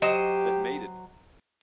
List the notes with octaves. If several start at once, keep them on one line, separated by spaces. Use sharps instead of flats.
F#3 G4 C5 D#5